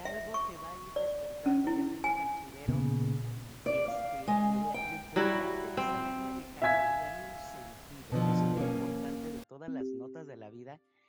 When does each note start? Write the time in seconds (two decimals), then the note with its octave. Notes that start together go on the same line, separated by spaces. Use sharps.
0.05 E5
0.34 C#6
0.96 D5
1.46 C#4
1.67 E4
2.04 G#5
2.68 A#2 C#3 B3
3.66 D5
3.88 F5
4.28 G#3
4.74 G5
5.16 F#3 G3 E4 F#4
5.77 C4
6.62 E5 F5 G#5 G#6 B6
8.12 B2 D3 F3
8.57 A#3 C#4